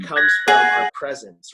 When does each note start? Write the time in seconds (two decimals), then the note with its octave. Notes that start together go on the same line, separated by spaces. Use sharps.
0.16 F#6 G#6 A#6
0.48 G#4 F#5